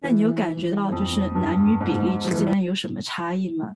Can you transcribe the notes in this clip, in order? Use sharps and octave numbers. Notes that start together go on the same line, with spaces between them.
E3
F2
G2
G#2
F3
E3
F3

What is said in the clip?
那你有感觉到就是男女比例之间有什么差异吗？